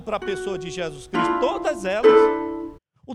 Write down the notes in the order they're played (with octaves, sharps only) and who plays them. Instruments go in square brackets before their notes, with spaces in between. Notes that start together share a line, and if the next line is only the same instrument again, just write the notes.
[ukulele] F#4
D4 E4 F4
D4 E4 A4 C5